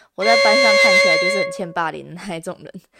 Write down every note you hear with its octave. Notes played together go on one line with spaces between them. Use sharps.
C#5 C7